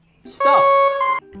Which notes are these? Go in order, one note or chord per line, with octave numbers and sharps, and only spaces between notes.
C#5
C6